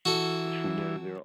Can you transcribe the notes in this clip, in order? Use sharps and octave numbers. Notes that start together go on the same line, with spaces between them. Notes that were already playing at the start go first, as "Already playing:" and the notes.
E3 F#4 A4